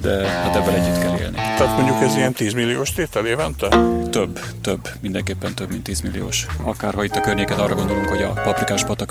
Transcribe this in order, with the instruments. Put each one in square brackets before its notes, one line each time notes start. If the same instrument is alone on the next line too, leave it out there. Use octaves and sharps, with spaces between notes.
[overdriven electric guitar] F2
A2
[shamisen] F3 A#3
[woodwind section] D#4 G#4 G5
F#2 C#3 F3
C#2 D#4 C5
G#4 C#5 D#5 F5 F#5
A2 G#3 A3 C4